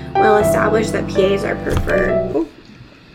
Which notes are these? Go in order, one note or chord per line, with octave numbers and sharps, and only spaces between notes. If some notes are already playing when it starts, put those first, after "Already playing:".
Already playing: D2 C3 F3
G4 G5
G1 G2 E3 E5
D5
B1 B2 G3 D5
E5